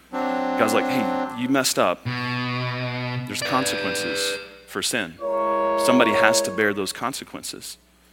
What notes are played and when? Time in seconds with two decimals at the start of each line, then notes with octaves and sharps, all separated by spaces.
0.13 F#3 C4 D4
2.06 B2
3.42 B4 D5
5.22 G#3 E4 A#4 C#5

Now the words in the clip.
God's like, Hey, you messed up. There's consequences for sin. Somebody has to bear those consequences.